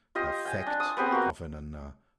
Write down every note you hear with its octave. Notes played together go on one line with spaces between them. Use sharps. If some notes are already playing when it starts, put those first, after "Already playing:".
F4 G4 D#5
G5 G#5
D4
D#6
B3 C4 G4 G#4
A#3 F#4